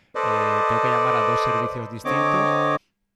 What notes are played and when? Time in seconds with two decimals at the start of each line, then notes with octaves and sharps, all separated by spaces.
0.15 A4 B4 C5 D5 D#5
2.05 D3 C4 C#5 D#5 D6